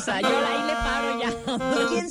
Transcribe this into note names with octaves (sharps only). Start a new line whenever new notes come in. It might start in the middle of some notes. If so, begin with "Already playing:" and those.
C4
A#3
C4
A#3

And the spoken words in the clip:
sea, yo ahí le paro ya. ¿Y quién